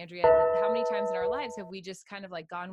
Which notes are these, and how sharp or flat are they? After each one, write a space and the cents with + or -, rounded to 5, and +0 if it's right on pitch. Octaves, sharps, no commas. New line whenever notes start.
B4 -15 E5 -35 A5 +25